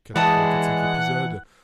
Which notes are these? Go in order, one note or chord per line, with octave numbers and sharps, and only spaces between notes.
E3 G#3 D5 F#5 A5 D#6